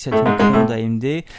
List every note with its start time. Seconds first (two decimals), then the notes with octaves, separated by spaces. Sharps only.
0.11 A2 A3
0.26 G#2 G#3
0.39 G#2 G#3
0.53 A2 A3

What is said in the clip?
7 microns d'AMD,